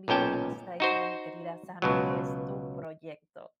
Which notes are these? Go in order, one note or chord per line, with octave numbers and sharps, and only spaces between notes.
B1 A#2 C#4 G5 A5
D#4 F#4 C5
C#2 B2 F#3